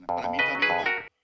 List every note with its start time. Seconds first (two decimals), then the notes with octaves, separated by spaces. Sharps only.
0.09 F2
0.24 F2
0.39 C#3 B4 D#5
0.55 F#3
0.62 G#4 B4
0.70 F2
0.86 F#4 A#4